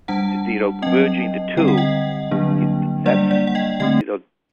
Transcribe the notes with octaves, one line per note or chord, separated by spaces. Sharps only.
G3 D4 F#5 A5
F#3 C4 D#5 G5
D3 G3 C4 G5
F#5
D#5 G5
D3 F#3 A#3 D4
G3 A#3 D4 D5 F#5
D5 F#5
F#5
D#5 G5
D3 A3 C4 D#5 G5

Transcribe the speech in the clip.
you know, merging the two, that's you know,